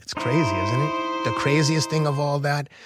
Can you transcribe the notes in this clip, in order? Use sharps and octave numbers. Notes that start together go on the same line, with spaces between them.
D#4 E4 C5